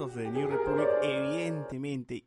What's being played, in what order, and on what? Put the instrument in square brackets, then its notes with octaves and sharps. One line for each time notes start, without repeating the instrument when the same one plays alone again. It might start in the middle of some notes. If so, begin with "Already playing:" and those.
Already playing: [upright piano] F#4 G4
G4
G#4
A#4
C5
D5
C#5